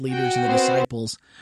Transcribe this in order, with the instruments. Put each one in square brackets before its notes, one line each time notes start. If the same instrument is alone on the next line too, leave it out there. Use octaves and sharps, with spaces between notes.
[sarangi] F#4 [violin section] G5
[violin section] B3 C4 C5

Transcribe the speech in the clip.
leaders and the disciples